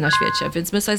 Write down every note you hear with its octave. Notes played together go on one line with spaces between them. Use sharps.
C6 F#6 G#6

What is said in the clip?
na świecie, więc my sobie